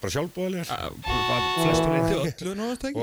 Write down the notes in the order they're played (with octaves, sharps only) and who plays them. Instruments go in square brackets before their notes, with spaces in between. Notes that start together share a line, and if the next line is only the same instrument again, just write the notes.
[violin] F#4 A5
[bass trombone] E3